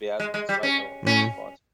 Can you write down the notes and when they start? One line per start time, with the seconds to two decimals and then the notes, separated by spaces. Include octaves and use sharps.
0.20 G#3
0.34 G#3
0.49 G3
0.63 C#4
1.07 C#4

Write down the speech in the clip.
werden und so weiter und Mhm. so fort.